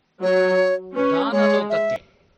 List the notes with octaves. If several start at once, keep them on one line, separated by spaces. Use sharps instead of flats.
F#3 C#5
C#4 B4
G#3 C#5
E5